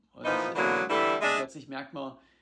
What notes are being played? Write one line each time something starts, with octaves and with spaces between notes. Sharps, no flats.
A#2 E3 F3 B3 D#4
D3 E3 F#3 G#3 A#3 D4
D3 E3 G3 A3 E4 A4
G#3 D4 E5